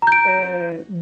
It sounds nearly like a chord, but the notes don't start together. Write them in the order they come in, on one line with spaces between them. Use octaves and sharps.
A#5 G6 D7